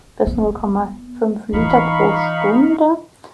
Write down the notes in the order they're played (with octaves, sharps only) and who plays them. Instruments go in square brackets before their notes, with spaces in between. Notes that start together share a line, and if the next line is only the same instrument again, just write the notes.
[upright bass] B3
[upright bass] E3 F4 [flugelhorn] D#4 [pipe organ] F5 B5 C#6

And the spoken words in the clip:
bis 0,5 Liter pro Stunde